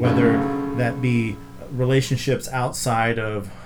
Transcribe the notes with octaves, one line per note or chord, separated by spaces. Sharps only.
B1 C#3 A3